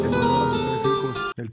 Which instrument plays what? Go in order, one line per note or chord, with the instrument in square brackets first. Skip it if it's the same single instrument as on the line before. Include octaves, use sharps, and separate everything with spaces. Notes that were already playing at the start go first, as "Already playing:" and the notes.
Already playing: [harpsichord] E2 C3 F3 G#3
B4
A#4
A4
G4
F4